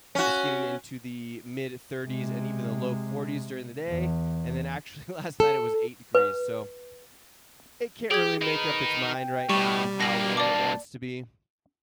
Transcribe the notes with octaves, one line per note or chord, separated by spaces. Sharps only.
C#4 F#4
C3 G#3
E2
A4
B4
G4 G#4 G#6
D#4 A#4 B4
G5
A2 G3 C#6
G2 A#3 G4 A#6 F#7
D5 A5 D6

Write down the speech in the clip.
it's getting into the mid 30s and even the low 40s during the day. And then actually last night it was 8 degrees. So it can't really make up its mind right now how warm it wants to be.